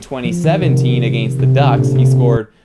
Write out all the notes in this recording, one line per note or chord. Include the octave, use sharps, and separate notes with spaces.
F3
D#3
C3
C3
D3
A#2
C3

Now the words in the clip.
2017 against the Ducks. He scored